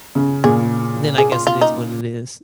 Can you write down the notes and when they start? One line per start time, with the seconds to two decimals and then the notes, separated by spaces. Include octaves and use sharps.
0.15 C#3
0.44 A#2 G#4
1.18 G#4
1.32 F4
1.47 F4
1.61 D#4